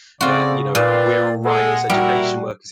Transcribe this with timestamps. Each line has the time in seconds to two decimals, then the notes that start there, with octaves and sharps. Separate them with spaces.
0.21 C#3 C4 F4 F#4 A4 D5
0.75 A#2 C4 F4 B4 D5
1.44 G#3 A4 F#5
1.90 G3 E4 F#4 A#4